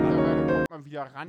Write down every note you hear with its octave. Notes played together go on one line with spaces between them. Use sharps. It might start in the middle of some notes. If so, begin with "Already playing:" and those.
Already playing: D#2 C#3 F#3 A#3 D#4
C#5
C5